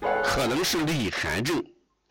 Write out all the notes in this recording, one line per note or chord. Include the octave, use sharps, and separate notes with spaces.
G#4 A4 B4 C#5 F5 F#5